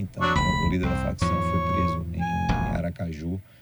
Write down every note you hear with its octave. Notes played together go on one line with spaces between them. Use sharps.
F#3 D4 C#6
F1 D2 B5
C2 C4
E2 G#2 F3 C#5
G#5
D#1 A#1 F#2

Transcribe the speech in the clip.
Então, o líder da facção foi preso em Aracaju,